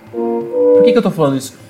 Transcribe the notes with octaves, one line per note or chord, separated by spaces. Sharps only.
A#3 C#4 F4 A#4
D4 B4